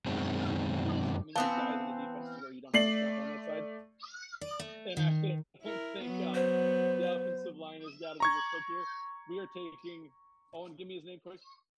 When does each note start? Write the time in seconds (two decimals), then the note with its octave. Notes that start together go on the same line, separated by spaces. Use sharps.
0.06 F#2 B2 D#3 G#3 C4
1.36 E3 B3 C4 F5 A5
2.74 A3 D5 C7 F#7
4.41 D5
4.60 A3
4.97 D#3
5.63 E4 A#4
6.01 F#3 B3
6.34 C5
8.20 A#5 C#6 G#6